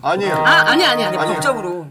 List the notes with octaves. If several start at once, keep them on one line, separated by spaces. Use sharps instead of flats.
D#3
D#3